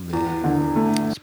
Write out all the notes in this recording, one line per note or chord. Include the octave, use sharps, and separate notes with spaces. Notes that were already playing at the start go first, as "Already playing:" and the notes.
E2
D3
A3